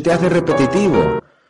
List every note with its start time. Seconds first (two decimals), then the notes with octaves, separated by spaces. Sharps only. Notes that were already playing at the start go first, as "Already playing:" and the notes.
0.09 E2 C3 E3
0.51 E2 C3 E3 C#5
0.94 C3 D#3 F#3 A3 A#4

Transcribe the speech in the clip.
te hace repetitivo.